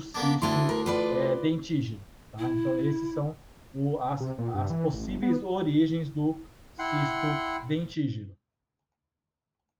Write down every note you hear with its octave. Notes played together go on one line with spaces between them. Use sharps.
A#3 B3 D4
D2 D3 A3 D4 E4 C6
A#4
F4 B4 D5
E4
C3
A#2
G2
E3
A1
G1
B3
E4 F#5 G5 C6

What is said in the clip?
cisto é, dentígeno. Tá? Então, esses são o, as, as possíveis origens do cisto dentígeno.